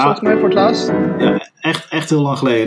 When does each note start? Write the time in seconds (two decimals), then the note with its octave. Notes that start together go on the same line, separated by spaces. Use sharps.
0.25 B2 F#3 A3 D4
0.56 B2 F#3 A3 D4
0.88 F#2 D3 G3 B3 D#4
1.21 D3 G3 B3 D#4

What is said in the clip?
volgens mij voor het laatst. Ja, echt, echt heel lang geleden.